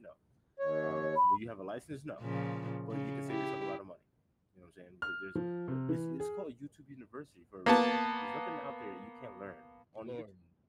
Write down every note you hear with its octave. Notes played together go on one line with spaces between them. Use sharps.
D#2 C#5
B5
A#2 C#3 F3
C#3
E4 G4
F6
F3
C3
E3
G#4
A#3 B3 A5